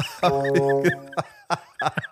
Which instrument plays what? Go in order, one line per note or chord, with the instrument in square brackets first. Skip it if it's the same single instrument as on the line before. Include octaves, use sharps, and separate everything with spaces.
[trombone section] C#3